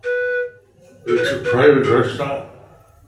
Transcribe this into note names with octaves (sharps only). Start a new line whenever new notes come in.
B4
A4
B4
C#5
B4
G#4